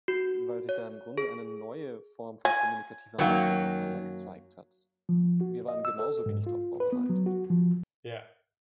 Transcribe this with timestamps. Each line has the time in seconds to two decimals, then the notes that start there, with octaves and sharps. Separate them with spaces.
0.08 F#4
0.69 C#5
1.18 G#4
2.45 G#5
3.19 F#2 D#3 F#3 A#3
5.09 F3
5.41 F#4
5.68 D#5
5.85 E6
5.99 A4
6.26 G#2
6.47 F4
6.80 B4
6.93 B3
7.10 F#3
7.26 F#4
7.50 F3